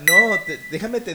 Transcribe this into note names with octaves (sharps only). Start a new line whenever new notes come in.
B6